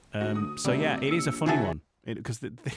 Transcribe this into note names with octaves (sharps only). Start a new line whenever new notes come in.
D2 F#4
D#6
D2 C3 G3
A#1 E6 C#7
C#3 E3 F#4 G#4 A4 E5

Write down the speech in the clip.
Um, so yeah, it is a funny one because they,